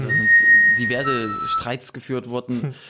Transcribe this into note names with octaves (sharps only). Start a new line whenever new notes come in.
A#6
E6